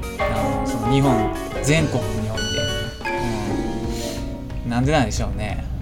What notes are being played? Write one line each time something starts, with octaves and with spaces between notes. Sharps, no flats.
D5 D#5 G5 C#6 C7
C4 C#4
G#4
E4 F#4 G4 E5
D#4 F#4 C5 C#5 G#5
F2 G#2 E3 A3 B3 G4 D5
D#5
F#6
G2 C3 F#3 D4 D5
C3 F4 C#5 A5 G#6 D7
A2 A#3 C#4 D#4 F4 G4
D5 E5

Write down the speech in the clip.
あのその日本全国において、うん、なんでなんでしょうね。